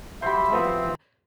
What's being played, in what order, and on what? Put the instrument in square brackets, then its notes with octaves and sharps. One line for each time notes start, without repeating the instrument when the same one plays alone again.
[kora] A3 F#4 G4 [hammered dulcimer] C5 B5 [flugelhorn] E5
[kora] F3 B3 [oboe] C4